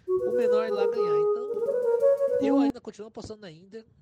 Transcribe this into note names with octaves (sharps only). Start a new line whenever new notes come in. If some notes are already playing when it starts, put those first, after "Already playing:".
F#4
B4
B4
B4
G#4
A#4
G#4
A#4
G#4
A#4
C#5
B4
A#4
C#5
C#5
B4
C#4